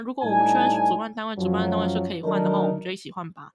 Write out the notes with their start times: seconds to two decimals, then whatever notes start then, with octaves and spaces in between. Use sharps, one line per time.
0.22 A2 G3 D4 D#4 G#5
1.38 F#2 F3 F#3
2.24 D#3 F#3 A3 D4 D#4 A#4